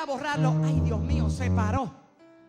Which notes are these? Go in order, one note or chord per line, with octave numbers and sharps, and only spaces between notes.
D#3
E2
D#2
F#2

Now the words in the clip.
a borrarlo. Ay, Dios mío, se paró.